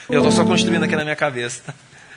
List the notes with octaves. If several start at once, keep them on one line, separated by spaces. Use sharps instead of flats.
B3
A2 F#3 A3
A2 F#3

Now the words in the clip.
Eu estou só construindo aqui na minha cabeça.